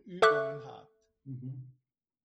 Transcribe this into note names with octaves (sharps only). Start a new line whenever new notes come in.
A4 E5 C#6 D6 F#6